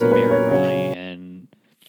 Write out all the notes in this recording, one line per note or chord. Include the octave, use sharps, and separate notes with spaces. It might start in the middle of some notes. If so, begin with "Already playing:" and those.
Already playing: A#2 F#3 B3 D4 A#4 B4 C#5
B4
C#5
C#3 F#3 C#4 C#5